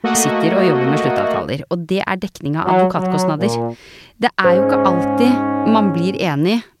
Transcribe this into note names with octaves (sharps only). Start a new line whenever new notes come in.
A3 A#3 F#4 D#5
F#3
F#3
A#2
G#2 C#4 C5